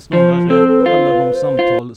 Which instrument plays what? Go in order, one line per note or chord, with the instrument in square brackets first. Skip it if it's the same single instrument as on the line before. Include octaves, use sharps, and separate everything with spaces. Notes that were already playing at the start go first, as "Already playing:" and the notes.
[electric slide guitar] F3 [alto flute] C5
[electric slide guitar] C4 [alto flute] A4
[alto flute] A4
B4
[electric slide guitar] F4 [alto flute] C5
[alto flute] B4
C5
[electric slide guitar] F4